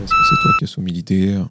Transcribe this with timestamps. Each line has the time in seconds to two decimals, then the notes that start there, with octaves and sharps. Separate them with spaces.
0.11 E6